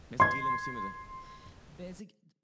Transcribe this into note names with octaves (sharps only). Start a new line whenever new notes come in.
C6 G#6